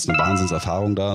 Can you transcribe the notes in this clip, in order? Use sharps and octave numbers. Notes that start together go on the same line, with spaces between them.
F5 B5 E6